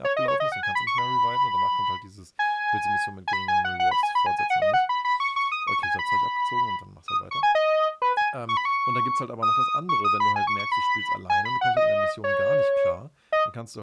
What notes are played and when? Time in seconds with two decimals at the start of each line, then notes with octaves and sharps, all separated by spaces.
0.05 C#5
0.17 D#5
0.28 C#5
0.40 D#5
0.52 F#5
0.63 G#5
0.75 B5
0.87 C#6
0.98 B5
2.39 G#5
3.28 G#5
3.33 B5
3.48 G#5
3.65 F#5
3.80 F#5
3.91 B5
4.03 G#5
4.15 B5
4.26 G#5
4.38 G#5
4.50 F#5
4.62 D#5
4.74 F#5
4.89 B5
5.05 B5
5.20 C#6
5.36 C#6
5.52 D#6
5.67 C#6
5.83 G#5
5.99 B5
7.08 D#6
7.31 C#6
7.43 G#5
7.55 D#5
8.02 B4
8.17 G#5
8.49 C#6
8.57 B5
8.65 C#6
9.42 D#6
9.89 C#6
10.04 D#6
10.20 B5
10.36 G#5
10.47 C#6
10.59 C#6
10.72 B5
11.30 G#5
11.45 B5
11.61 F#5
11.77 D#5
12.24 C#5
13.32 D#5